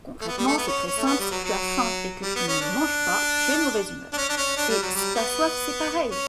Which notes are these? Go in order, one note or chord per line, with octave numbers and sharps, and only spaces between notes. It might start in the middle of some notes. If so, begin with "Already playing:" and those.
A3
B3
G3
A3
B3
C#4
C#4
A3
B3
G3
F#3
F#3
G3
B3
C#4
D4
D4
C#4
D4
C#4
D4
G3
F#3
G3
B3
C#4